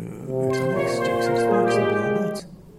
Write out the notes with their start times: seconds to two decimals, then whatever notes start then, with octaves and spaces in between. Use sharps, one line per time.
0.24 C3
0.48 C5
0.74 A#2 C#5
0.98 C5
1.24 A#4
1.37 C5
1.49 G#4
1.63 G4
1.74 G#3